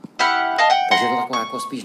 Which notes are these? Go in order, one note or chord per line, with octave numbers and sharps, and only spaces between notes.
E4 G4 F#5 F6
D#5 F5 A5
F#5 G5
F#5 A#5 C6
C#6